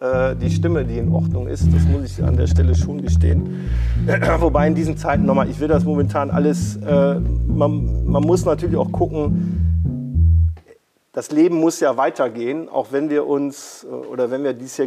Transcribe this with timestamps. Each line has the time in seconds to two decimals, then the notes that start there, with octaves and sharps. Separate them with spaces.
0.13 A1
0.43 G2 E3
0.72 A1
1.02 G2 E3
1.31 F#1
1.60 E2 C3 E3
1.90 F#1
2.19 E2 C3 E3
2.49 E2
2.79 C#3 F#3
3.07 E2
3.37 C#3 F#3
3.66 A#1
3.96 A#2 F3
4.25 A#1
4.55 A#2 F3
4.84 G#1
5.14 G#2 F3 G#3
5.42 G#1
5.73 G#2 F3 G#3
6.02 G#2
6.32 F3 A#3
6.61 G#2
6.90 F3 A#3
7.19 A#1
7.49 A#2 F3 A#3
7.79 A#1
8.08 A#2 F3 A#3
8.37 G#1
8.66 G#2 F3
8.96 G#1
9.25 G#2 F3
9.55 E2
9.85 C#3 F#3
9.88 B3
10.14 E2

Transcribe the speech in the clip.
äh, die Stimme, die in Ordnung ist. Das muss ich an der Stelle schon gestehen. Wobei in diesen Zeiten nochmal, ich will das momentan alles, äh, man, man muss natürlich auch gucken, das Leben muss ja weitergehen, auch wenn wir uns äh, oder wenn wir dies hier